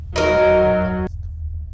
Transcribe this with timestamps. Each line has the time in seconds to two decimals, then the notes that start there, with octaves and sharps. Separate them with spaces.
0.16 F#3 D#4 A#4